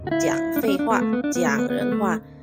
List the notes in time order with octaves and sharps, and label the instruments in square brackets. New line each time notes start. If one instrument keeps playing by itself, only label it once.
[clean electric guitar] F#4
E4
D4
B3
C#4
D4
B3
A3
B3
D4
B3
A3
B3
B3
B3
A3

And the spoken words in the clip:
讲废话，讲人话，